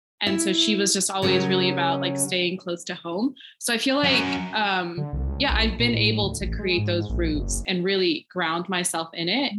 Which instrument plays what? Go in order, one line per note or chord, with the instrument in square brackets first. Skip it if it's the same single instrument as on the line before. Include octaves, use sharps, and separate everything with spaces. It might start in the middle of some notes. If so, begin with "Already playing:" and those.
[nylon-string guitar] E4 E5
C#3 F#3 C#4 G4 A#4
[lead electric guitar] F#2
[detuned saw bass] D3
C2
C#2
A#1
A#2
A2
D2
A1
G#3
G#2
A#1
F#1